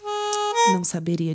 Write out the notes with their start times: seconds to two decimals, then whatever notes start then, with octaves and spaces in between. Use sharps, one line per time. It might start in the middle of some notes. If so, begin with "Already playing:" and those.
0.02 G#4
0.53 A#4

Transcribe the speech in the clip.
não saberia